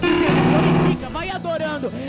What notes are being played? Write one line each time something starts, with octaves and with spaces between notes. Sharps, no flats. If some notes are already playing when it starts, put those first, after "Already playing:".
D#4 F4
D#3 F3 B3 D#4 F4 F#4